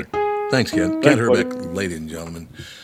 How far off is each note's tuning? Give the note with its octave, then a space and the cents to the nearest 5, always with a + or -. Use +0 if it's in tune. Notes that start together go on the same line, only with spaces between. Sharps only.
G#4 -5
D#4 +40
B3 +35